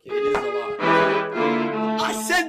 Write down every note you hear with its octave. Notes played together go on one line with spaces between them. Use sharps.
G#4
E3 G#3 C#4 E4 G4 B4
D3 A#3 E4 F4
A3